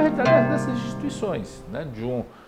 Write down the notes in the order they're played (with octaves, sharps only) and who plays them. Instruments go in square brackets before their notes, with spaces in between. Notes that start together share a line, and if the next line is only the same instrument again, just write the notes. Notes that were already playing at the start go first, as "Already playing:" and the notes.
Already playing: [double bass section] G#2 D#3 G3 A#3
[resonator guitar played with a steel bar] C3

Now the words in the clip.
a realidade dessas instituições, né? de, um,